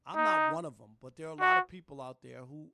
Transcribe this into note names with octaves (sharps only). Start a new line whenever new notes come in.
D#4
F#4